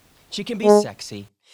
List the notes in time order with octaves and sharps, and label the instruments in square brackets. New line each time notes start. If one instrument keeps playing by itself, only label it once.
[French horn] G#3